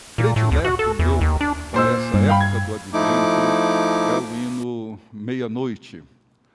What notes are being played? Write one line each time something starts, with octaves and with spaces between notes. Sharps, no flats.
A#2
A2
D2
F#4
A4
E2
D#2
D4
A#2 C5 E6
G2
F5 G5 B5
G#6
F3 A3 D#4 E4 D6